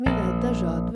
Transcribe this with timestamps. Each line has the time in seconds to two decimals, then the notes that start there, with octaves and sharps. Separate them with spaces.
0.06 A#1